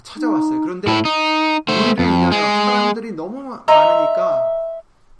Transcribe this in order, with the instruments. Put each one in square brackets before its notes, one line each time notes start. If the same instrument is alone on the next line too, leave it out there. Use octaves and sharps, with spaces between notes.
[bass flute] D#4
[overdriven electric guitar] A2 E4
D#4
A3 C5
F2
G#3
[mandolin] D#5 E5 A#5 C6